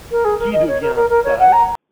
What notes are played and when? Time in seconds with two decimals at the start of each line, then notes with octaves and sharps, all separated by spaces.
0.11 A#4
0.24 G#4
0.39 A#4
0.53 D#5
0.68 C#5
0.81 A#4
0.96 A#4
1.10 A#4
1.24 C#5
1.39 F#5
1.52 A#5